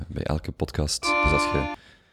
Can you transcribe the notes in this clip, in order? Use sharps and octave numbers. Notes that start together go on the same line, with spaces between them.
D4 F4 D6